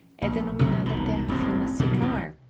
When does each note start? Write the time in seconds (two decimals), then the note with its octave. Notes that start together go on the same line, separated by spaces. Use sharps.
0.22 A#1
0.59 A1 G2 B2 F#3
0.86 E1 C2 B2 D#3
1.28 D#1 A1 G#2 C4
1.80 B2 D#3 F#3 G3
2.01 C2 A2 C3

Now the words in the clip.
é denominada terra fina seca ao ar.